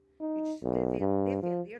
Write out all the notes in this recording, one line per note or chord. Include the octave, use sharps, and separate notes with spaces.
D#4
B1
G2
F3